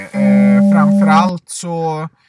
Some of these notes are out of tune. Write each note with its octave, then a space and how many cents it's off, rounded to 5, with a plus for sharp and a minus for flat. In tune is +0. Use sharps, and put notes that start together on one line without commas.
G3 +45 D5 +0